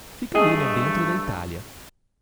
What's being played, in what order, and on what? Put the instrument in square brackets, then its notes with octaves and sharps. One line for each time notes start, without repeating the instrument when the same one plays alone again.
[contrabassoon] G2 [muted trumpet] A3 [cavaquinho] G#4 [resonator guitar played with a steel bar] D#5